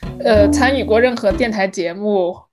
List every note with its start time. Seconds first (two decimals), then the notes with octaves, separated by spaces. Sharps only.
0.03 F#3 B3
0.34 E2 D4
1.31 E4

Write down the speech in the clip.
呃，参与过任何电台节目